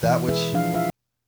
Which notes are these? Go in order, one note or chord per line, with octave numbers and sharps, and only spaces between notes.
B2 E3
G#3 E4 G#4 B4 E5
F3 D4 F5
F4 E5 F5